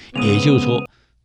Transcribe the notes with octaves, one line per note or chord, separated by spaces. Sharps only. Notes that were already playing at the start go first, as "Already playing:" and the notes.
C#3 G#3 B3 C4 D#6 D#7 F7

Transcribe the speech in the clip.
也就是说，